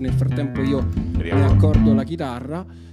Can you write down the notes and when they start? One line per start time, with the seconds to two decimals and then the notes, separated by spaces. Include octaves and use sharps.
0.08 C3
0.31 B2
0.55 A2
0.78 F2
0.97 F2
1.14 F2
1.32 G2
1.50 G2
1.74 A2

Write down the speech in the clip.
Nel frattempo io mi Riaccordo. accordo la chitarra